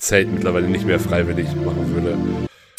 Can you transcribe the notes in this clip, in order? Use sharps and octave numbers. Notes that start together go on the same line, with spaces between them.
A2 G3 F4 A4
E4 G4
F2 D3 F3 D4 F4
E4
E2 B2 G3 D4 F4
F4 A4